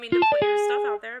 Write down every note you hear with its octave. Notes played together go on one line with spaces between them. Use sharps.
F4
A5
D5
G#4